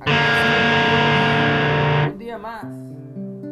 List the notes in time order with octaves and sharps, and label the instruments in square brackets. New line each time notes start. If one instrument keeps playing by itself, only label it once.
[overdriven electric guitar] D3 A#3